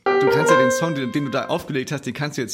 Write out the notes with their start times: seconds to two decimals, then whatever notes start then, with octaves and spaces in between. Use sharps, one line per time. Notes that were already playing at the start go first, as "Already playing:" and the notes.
0.06 G4
0.27 A#4
0.40 A#4
0.49 C5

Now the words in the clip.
du kannst ja den Song, den, den du da aufgelegt hast, den kannst du jetzt